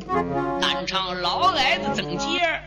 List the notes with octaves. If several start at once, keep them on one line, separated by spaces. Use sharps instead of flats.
F2 F#4
F4 G#4
C#3
C#4 F4
F#3
F#3
F#3
F#3
F#3
F#3
G#2
F#3
G#2
D2 C#4
D3
G#3 C#4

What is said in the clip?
单唱老矮子曾杰，